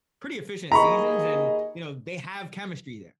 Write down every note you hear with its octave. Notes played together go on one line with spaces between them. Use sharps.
D#2 G#4 D#5 A#5 B5 C#6